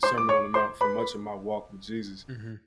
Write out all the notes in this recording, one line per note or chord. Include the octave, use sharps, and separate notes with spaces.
C5 C6
D6
C#5 C#6
C5 C6
B4 B5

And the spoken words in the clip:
Sermon on the Mount for much of my walk with Jesus. Mhm.